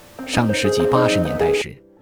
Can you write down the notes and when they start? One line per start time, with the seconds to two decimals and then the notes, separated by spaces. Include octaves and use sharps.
0.19 C4
0.33 D#4
0.49 C5
0.64 G#4
0.80 C4
0.95 D#4
1.10 F#3
1.25 B3
1.40 G#4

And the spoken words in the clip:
上世纪八十年代时，